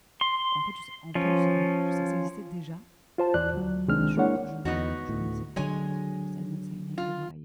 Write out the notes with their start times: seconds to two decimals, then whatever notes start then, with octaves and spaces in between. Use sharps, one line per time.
0.21 C6
1.15 F3 C#4
3.18 F4 C5 A5
3.34 E2 E3 D5 F#6
3.53 D2 F#3
3.88 C2 D#3 G#3 C4 D4 F6
4.17 G#3 A#3 D4 E4 C#5 F#5
4.65 E2 B3 D#4 F#4
5.09 D2 A2
5.56 D3 F#3 G#3 C#5 G#5
6.98 F4